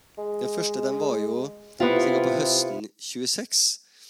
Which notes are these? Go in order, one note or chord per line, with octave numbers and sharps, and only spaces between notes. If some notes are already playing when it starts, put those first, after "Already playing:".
G#3
C3 B3 E4 F4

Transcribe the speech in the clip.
den første, den var jo sikkert på høsten 26.